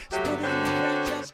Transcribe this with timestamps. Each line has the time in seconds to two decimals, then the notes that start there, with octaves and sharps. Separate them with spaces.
0.12 F#3 A3 G4
0.44 D3 C4 C#4 F#4 C#5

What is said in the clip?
Smoother than a fresh, just